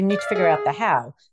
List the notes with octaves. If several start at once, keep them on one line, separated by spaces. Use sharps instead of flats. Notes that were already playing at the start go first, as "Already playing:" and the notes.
D5
F5
E5
G#4